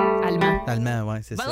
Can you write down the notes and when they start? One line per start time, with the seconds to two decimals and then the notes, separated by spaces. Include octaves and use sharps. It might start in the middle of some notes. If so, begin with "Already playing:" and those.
Already playing: G3 A3
0.41 G3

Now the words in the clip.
Allemand. Allemand, ouais, c'est Bonne ça.